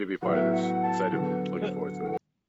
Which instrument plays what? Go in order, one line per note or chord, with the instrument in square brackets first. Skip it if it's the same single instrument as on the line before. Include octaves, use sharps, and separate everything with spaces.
[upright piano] A2 F#3 B3 [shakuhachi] E5 F#5
[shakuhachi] F#5
A5
[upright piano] D3 F#3 B3 [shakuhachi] F#5
[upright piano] E3 A3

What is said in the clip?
to be part of this. Excited, looking But- forward to it.